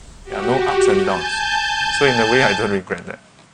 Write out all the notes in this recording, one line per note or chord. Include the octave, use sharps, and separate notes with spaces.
F#4 G4
G#5 A5 G6